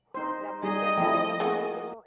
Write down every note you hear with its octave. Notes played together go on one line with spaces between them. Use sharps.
D#4 C5
G3 D#4 G#4 D#5
F3 A3 E4 G4
G#3 A#3 F#4